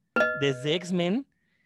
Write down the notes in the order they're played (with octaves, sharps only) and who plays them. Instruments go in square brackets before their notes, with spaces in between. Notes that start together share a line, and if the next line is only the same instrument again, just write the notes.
[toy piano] B4 D#5